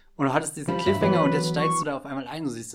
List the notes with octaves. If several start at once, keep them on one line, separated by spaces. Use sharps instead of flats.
F3 G3 B5
G2 E5
E3 F#3 B3 B4
C#6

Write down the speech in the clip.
und du hattest diesen Cliffhanger und jetzt steigst du da auf einmal ein, du siehst